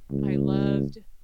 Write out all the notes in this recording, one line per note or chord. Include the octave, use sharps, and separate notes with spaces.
C#2